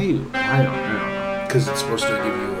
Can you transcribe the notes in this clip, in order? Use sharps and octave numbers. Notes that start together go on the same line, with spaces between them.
C4
G3
C#3
C#4
B2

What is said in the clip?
You why don't I don't know. Because it's supposed to give you